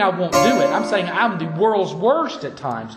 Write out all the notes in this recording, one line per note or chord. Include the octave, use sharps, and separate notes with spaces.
D4 F4 C#5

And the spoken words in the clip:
I won't do it. I'm saying I'm the world's worst at times